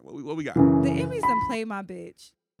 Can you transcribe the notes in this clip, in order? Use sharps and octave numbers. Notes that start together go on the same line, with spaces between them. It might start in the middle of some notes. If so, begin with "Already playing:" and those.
F#2 C#3 E3
B5